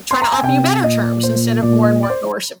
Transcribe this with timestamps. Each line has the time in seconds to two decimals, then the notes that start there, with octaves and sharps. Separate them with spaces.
0.11 C6
0.22 A#5
0.33 G#5
0.43 C3 G5
0.83 A#2 D#5
1.03 D5
1.23 C5
1.63 A#2 D5
1.83 D#5
2.03 D5
2.10 C5